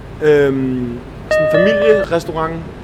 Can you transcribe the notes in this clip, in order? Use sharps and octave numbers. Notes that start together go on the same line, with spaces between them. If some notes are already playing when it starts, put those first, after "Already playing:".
D#5
D5
D5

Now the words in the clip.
øhm, sådan familierestaurant